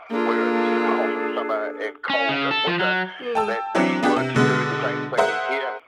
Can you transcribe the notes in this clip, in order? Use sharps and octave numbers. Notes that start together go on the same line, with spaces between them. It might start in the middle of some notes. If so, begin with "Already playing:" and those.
A#3 D4 F4 G#4 A4
C#4
C#3
A4
F3
F#3
G5 A5 E6
E3 F#3 C4 D4
B3 D4 G4 G#4
C3
B2 D3 G#3 B3
G#4 A#4 C5 E5 F#5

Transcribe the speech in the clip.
where it's hot in summer and cold in winter, that we would do the same thing here.